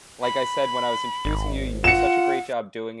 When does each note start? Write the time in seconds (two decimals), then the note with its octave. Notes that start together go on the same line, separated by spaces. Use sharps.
0.22 B5
1.25 G#1
1.84 F4 F#5 C#7 E7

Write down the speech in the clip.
like I said when I was introducing you, you do such a great job doing